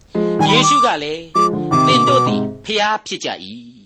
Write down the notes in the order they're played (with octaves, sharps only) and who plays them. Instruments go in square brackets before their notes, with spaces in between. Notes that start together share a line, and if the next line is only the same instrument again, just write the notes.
[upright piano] F3 G#3
[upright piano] D#3 G3 [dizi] G#5
[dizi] B5
C6
D6
[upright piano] F3 G#3 [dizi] D6
[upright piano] D3 F3
[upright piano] C3 D#3 [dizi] D6
[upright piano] B2 D3
B2
G#2 C3